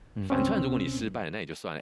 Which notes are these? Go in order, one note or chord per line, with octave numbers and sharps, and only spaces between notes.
C#2 C4 C#4